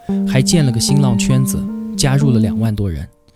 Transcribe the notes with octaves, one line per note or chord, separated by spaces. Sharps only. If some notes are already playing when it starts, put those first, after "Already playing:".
G3
A3
G3
A3
G3
A3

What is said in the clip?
还建了个新浪圈子，加入了两万多人。